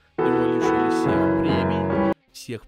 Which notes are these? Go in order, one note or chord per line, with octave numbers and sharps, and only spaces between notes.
E3 B3 F#4 A4
E3 B3 F#4 A4
F#2 C#3 E3
F#2 C#3 E3
E3 G3 C#4